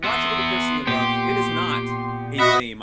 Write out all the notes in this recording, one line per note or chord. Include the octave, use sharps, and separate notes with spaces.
B3 E5 C6
A#2 B3 G4
F#4 D#5 E5 F#5 B5